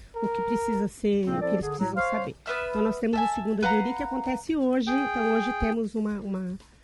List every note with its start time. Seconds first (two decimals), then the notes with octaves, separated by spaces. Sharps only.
0.15 A#4
1.26 C2 A#2 C#3 A#3 C4
1.41 F3 C4 E4 A4 D5
1.61 D3 G#4
1.78 A2 F#3
1.95 C5 C#5 F5
2.46 B3 B4 E5 F6
3.13 A4 E5 G#5
3.63 B4 F5 F#5 A#5
4.87 G#4 G5